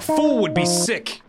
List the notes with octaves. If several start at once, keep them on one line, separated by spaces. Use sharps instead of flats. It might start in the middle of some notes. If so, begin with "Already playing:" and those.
D#4
F3